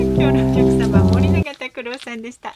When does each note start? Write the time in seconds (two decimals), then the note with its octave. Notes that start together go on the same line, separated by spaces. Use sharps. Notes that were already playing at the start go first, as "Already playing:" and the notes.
Already playing: C2
0.17 C3
0.56 C2
0.93 F#2